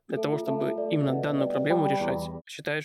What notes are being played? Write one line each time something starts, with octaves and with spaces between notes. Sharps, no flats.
A3 A4
F4
A3 A4
A3 D5
B2
G3 D5
G3
E2